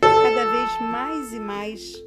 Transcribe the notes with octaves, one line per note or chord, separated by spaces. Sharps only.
A4